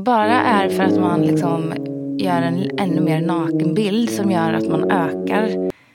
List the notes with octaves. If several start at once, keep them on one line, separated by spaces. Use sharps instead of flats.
G#2
F#2
G#2
D#3
C#3
C3
C#3
D#3
E3
D#3
A2
F#2
F#2
F#2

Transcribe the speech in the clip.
bara är för att man liksom gör en ännu mer naken bild som gör att man ökar.